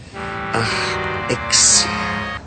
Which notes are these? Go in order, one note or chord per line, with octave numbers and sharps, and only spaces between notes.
A2 E3 G3
G2 D#3 F#3 C5 D5
A#2 F#3
G#2 F3 C#5 D#5